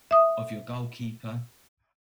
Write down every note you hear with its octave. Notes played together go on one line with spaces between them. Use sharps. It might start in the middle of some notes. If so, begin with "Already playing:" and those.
E5 D#6